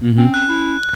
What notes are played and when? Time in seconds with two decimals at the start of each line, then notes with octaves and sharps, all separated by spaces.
0.18 C4 C#4
0.34 F#6
0.49 E4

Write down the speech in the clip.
Uhum.